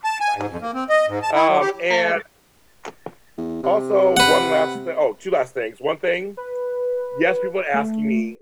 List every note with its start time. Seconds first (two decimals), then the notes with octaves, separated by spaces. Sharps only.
0.04 A5
0.20 G#5
0.37 G#2
0.50 F2
0.62 A#3
0.74 C4
0.89 D#5
1.08 G#2
1.22 A5
1.34 E4
1.49 F#3
1.60 G4
3.38 E2
3.63 C3
4.17 B4 F#5
6.37 B4
7.74 A3